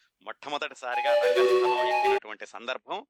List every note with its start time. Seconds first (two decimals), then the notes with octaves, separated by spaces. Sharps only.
0.93 G#5
1.05 D5
1.22 B4
1.35 F#4
1.48 F#4
1.64 A5
1.77 D#5
1.90 G#5
2.04 G4